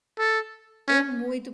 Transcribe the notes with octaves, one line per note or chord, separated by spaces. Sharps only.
A4
C#4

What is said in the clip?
é muito